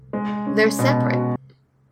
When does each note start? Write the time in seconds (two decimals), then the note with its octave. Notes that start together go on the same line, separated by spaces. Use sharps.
0.13 G#3
0.46 C#4
0.79 B2
1.12 F#4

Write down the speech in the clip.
They're separate,